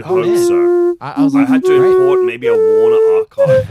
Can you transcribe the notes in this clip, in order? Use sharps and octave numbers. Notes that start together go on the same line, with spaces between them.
F#4
F4
C#4
C#4
C4
F#4
A#4
A4
C#5
C5